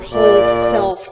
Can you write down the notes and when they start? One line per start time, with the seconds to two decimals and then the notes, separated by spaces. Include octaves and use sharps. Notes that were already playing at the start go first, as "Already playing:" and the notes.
0.14 A#2 D5